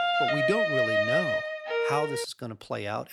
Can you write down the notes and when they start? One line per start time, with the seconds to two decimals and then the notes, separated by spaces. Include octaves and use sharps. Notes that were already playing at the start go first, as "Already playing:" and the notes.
Already playing: F5
0.28 D#5
1.67 A#4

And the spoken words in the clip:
but we don't really know how this is going to play out.